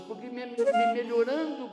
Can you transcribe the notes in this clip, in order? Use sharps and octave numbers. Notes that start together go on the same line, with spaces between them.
A#4
C#5
F5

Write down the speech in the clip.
porque me, me melhorando